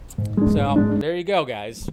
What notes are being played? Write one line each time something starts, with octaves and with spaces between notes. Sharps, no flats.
G#2
G#3 D4
G#2
G#3 D4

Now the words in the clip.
So there you go, guys.